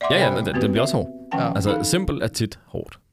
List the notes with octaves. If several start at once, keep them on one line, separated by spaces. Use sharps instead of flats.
D5 E5 F#5 C6 D6
C5 G5 G#5 B5
B3 C4 F#4 G4 B4
E5
D#3 F3 C#4 F#5 G5 A5
D#4 A4 F5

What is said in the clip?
Ja, ja, Øhm, den, bliver også hård. ja, Altså, simpel er tit hårdt.